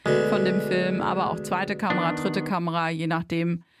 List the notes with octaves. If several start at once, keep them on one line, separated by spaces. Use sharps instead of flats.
D2 B2 D3 G#3
D#3 B3 D4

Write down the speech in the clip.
von dem Film, aber auch zweite Kamera, dritte Kamera, je nachdem,